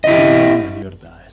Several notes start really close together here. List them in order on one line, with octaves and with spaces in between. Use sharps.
D#5 E4 G4